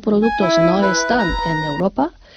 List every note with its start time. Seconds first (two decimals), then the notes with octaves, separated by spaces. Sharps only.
0.23 G#5
0.41 E4
0.82 B4
1.19 A#5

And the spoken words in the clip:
productos no están en Europa